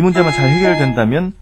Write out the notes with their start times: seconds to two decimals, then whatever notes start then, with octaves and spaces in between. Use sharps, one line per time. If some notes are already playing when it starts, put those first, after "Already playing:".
0.15 F4 E5 G#5 E6 C7
0.64 E4 D#5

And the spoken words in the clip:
문제만 잘 해결된다면